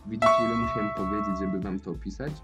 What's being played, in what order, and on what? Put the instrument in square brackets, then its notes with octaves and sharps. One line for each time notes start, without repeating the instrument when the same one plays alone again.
[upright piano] E5 C#6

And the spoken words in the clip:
Widzicie, ile musiałem powiedzieć, żeby wam to opisać?